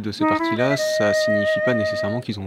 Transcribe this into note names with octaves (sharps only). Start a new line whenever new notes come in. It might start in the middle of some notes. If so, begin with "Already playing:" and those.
D#4
E4
D#5
E5
D#5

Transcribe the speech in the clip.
de ces partis-là, ça signifie pas nécessairement qu'ils ont